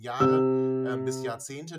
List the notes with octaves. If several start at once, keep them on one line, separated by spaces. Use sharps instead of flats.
C3 E6